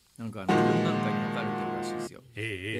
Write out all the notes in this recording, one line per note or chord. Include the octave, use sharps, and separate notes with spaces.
A#2 D#3 F3 G#3 F#4